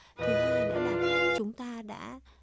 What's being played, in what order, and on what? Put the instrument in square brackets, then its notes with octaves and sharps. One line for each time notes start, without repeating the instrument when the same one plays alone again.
[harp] E2 A#2 [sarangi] B4 [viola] D#5
[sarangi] D4 [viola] F4
[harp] C#4 B4 [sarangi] F5